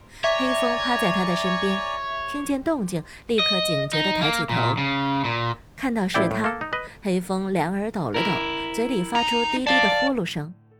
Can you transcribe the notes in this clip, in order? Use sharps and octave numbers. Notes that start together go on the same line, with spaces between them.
C#5 D5 E5 G#5 A#5
D#5
D#4
A#3
A#2
C#3
A#2
A1 E4 D5 G5
A2
A#3 A4
D#4
B4 D#5
E4 A#4
D#4 A#5
D5 F5 A5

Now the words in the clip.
黑风趴在他的身边，听见动静，立刻警觉地抬起头，看到是他，黑风两耳抖了抖，嘴里发出低低的呼噜声，